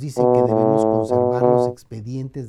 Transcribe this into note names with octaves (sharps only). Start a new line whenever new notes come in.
B2
A2
B2
B2